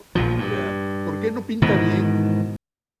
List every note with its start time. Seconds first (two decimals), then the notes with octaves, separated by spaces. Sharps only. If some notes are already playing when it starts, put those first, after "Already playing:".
0.15 A#1 A#2 F3
0.39 G2
1.62 G#2 B2 D#3 E3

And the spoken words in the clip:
O sea, ¿por qué no pinta bien?